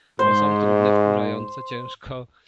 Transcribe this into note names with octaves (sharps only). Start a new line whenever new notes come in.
G#2 C5